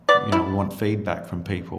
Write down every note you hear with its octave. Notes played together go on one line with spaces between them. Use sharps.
B3 D5
E4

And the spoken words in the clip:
you know, we want feedback from people.